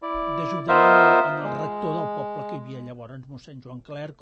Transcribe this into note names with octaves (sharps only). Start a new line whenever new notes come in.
E4 D5
B3 F4 A#4 C5 D#5 E5
G#3